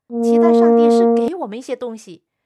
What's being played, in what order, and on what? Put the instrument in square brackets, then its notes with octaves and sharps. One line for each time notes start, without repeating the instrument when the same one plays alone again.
[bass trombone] A#3